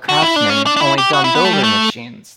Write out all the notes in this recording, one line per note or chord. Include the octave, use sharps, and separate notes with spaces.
F#4
E4
D4
C#4
D4
D4
E4
G4
F#4
E4
B3
A3
G3
A3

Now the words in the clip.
craftsmen, only dumb builder machines